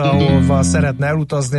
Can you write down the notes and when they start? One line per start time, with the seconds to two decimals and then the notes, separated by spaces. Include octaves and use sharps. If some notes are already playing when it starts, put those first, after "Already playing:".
0.05 D#3
0.12 F#2
0.20 D#3
0.28 F2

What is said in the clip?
ahova szeretne elutazni,